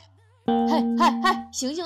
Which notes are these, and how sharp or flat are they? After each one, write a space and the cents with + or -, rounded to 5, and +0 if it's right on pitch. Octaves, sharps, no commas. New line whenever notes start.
A#3 +0 G5 +0